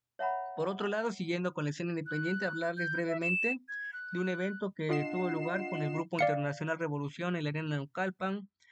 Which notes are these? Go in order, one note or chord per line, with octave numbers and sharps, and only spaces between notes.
C#5 E5 F#5 A#5 B5
F#6
G6
E5
E7
G#6
F#6
D4 F4 D#5 F#5 C7 E7
D5 F5 C#7